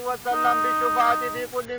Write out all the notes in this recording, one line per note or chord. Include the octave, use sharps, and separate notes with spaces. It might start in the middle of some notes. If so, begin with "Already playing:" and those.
D#4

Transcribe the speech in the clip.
وسلم بالشفعة في كل